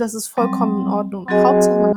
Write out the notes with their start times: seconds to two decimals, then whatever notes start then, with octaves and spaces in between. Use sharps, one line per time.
0.37 F#3 G3 C4
1.28 F#3 C4 F#4 G#4 D#5 G#5